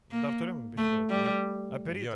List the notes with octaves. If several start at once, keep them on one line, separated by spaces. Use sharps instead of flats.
A#3
A3
G3